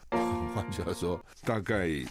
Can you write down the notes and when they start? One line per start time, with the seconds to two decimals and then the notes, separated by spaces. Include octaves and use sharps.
0.12 F3 A#3 F4 A#4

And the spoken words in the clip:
换句话说，大概